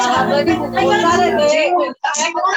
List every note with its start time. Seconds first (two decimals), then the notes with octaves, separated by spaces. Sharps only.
0.16 A#2 F3 G#3 F4
0.47 A#1
0.78 A#2 F3 G#3 F4
1.10 A#1